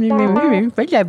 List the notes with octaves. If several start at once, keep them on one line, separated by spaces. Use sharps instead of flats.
C#4
C4
F#3
D4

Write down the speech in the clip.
Vai lá,